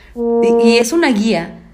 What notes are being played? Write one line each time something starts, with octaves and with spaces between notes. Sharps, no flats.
A#3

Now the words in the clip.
Y, es una guía